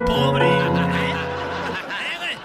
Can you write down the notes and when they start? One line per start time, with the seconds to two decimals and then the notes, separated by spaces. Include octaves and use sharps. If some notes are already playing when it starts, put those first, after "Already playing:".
Already playing: F2 A#3 A#4 B4
0.14 C#3
0.40 F3 B4
0.65 F2